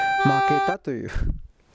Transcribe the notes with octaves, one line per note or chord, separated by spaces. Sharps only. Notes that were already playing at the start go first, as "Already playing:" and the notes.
Already playing: G5
G4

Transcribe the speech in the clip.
負けたという。